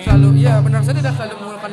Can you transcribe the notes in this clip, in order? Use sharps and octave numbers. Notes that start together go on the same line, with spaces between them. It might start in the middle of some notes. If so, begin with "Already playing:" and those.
A2 C#3